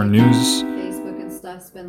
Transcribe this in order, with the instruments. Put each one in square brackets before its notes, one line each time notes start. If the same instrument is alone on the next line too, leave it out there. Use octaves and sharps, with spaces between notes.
[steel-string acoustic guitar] B3 C4 D#4 E4 G4 B4